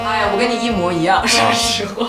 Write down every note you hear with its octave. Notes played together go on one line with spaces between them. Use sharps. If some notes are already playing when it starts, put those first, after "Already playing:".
Already playing: A#3
A#3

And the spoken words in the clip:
哎呀，我跟你一模一样，说啊实话。